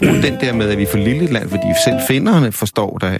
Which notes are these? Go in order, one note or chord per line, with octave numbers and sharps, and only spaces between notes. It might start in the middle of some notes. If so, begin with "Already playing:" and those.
G#3
C4
D2
E4
C4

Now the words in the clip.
bruge den der med, at vi er for lille land, fordi selv finderne forstår da,